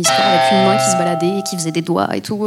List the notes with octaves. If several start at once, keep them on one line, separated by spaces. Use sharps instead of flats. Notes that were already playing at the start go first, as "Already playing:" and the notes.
E5 G5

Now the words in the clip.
histoire avec une main qui se baladait et qui faisait des doigts et tout.